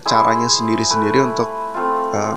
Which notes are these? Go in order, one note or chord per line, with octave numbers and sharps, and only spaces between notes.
E4 G#4 C5 E5
A3 E4 B4
A3 C4 F4